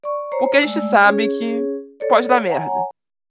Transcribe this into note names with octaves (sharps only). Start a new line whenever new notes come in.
D5 C#6
C5 C#5 A#5
G#3 A3 D5 E6
C#4 G#4 C#5
A4 C#5 D5
C#5 F#5 G#5 A#5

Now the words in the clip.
porque a gente sabe que pode dar merda.